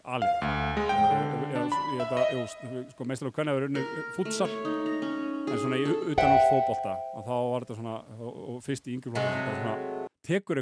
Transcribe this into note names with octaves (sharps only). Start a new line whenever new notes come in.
F5
D2
G#3
G5
D3
D4
B5
E5
D#5
A#4
A3
C#5
D#4
A#5
C#4
G#4
A4
C5 E5 F#5 G5
C3 F#3 G#3 A3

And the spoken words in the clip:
aðliða uh, ég held að, jú, sko meistar á að vera unni fútsal en svona í utanús fókbalta og þá var þetta svona, og, og fyrst í yngjuflokkurinn sem bara svona tekur